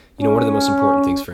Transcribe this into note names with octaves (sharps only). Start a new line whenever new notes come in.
C#4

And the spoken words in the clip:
you know, what are the most important things for